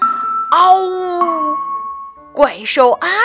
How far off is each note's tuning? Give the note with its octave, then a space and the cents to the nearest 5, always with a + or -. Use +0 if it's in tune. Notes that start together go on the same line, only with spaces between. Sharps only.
E6 +10
C#6 -15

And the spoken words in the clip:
《嗷呜，怪兽阿